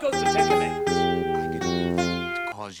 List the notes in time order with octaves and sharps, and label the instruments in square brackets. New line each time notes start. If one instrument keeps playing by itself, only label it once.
[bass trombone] E2 [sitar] G4
[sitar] G4
G4
G#4
[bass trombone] F2 [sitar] G4
[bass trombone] E2
[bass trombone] F2 [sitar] F#4
[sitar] F4